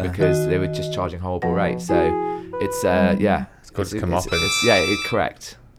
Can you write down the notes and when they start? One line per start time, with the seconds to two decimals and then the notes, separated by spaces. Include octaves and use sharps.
0.20 D#3 F#4 D#5
1.42 B2 F3 F#5 A#6
1.89 E4 F#4 G#4
2.53 B4
2.92 F#3 G3
4.30 D6 E6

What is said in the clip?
view because they were just charging horrible rates. So it's uh yeah. it's to come it's, up in- It's, yeah, it, correct.